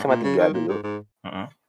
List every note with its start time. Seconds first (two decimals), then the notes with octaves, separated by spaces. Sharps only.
0.08 A#2
0.23 C#3
0.38 D#3
0.54 A#2
0.69 G#2
0.83 G#2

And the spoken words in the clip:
SMA 3 dulu. Heeh.